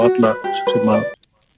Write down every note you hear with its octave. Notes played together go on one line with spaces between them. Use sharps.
F#4
B4
G4
B4
D5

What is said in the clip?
alla sem að